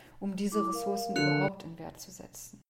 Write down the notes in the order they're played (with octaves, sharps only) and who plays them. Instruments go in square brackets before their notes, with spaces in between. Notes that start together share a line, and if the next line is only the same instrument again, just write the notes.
[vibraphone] E4 D6
A#4 F5
[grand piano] D3 [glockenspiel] F#6 C#7 F7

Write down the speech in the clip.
um diese Ressourcen überhaupt in Wert zu setzen.